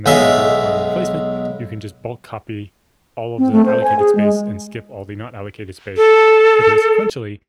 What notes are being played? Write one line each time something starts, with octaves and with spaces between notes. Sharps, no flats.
B1 G#3 E5 F5
C4
A3
C5
G#5
G#4
G#3
A4